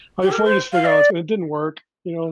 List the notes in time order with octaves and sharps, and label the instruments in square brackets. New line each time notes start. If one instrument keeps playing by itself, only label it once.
[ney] G4
A#4
C5
F5
D5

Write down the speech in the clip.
Before you just figure out, it didn't work, you know.